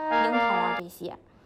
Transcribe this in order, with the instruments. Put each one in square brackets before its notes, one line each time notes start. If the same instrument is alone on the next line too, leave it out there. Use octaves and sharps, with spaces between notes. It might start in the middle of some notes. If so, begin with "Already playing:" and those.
Already playing: [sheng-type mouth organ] D#4
A#3 F5 G#5
A#3 D5 F5
G#4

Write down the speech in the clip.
樱桃啊这些，